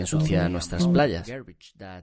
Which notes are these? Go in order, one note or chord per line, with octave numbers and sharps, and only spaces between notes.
D#3
E3
F3